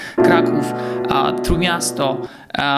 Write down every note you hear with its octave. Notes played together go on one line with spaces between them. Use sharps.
B2 A3 D4 F4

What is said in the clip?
Kraków, Trójmiasto,